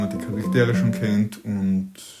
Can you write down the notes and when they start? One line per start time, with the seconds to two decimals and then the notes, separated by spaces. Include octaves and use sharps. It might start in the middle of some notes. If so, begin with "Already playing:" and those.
Already playing: E4
0.15 B3 C5
0.33 B4
0.44 F#3 C5
0.73 F#3 D5